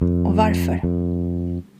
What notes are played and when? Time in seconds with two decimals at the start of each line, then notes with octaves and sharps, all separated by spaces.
0.02 F2
0.83 F2